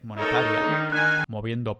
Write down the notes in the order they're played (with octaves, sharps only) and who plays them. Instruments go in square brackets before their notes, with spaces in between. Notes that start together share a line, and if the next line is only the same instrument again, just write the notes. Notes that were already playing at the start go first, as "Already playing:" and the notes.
[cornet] D#4 [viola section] A4 A#4 C#5
[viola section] D#3 D4
[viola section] D#3 G#5 [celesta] F#6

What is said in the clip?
monetaria moviendo